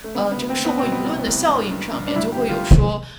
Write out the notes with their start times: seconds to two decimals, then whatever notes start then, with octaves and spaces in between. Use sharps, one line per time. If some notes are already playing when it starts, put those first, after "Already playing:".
0.04 A3
0.15 D3 B3
0.31 B3
0.37 D2
0.49 C4
0.59 D2
0.65 B3
0.78 B2 C4
0.92 B3
1.04 C2
1.27 C2
1.49 G2
1.71 G2
1.93 G2
2.07 D4
2.16 D2 E4
2.32 G4
2.37 C3
2.49 F4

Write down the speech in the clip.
呃，这个社会舆论的效应上面就会有说，